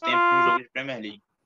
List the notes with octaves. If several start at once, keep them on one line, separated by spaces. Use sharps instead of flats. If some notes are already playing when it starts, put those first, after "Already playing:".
E4
F4